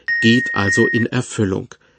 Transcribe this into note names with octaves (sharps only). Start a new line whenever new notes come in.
A#6
A#6